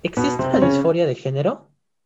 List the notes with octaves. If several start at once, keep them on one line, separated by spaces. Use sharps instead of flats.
B2 B3
C3 C4
C4
C#3 C#4